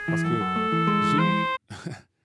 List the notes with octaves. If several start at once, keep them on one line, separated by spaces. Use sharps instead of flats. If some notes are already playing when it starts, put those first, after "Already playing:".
Already playing: G#4
E3
F#2 A4
F#2
A3
E3
G#3
E3
E2 C5